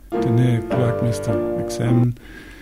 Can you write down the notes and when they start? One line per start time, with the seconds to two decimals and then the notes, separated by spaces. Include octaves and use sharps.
0.12 A2 F3 A#3 F4
0.70 G2 D3 G3 D4
1.28 A#2 F3 A#3 D4 F4
1.85 A2 F3 C4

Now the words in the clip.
den her kloakmestereksamen.